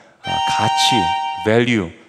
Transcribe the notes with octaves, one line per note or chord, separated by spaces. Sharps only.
G5 A#5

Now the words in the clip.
아, 가치, value